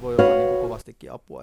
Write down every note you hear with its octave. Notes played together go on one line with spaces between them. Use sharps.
F#4 B4 C#5 F5